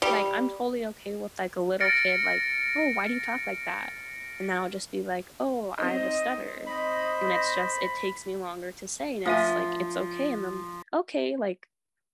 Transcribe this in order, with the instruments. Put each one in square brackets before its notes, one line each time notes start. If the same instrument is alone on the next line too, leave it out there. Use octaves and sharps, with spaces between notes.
[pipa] G3
[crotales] F6 A6 A#6 C#7 D7
[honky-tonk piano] C4 D#4 [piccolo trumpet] D#5
[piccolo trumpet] C5 [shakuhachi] D#5 [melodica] B5
[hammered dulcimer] F3 [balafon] A3 E5 G#5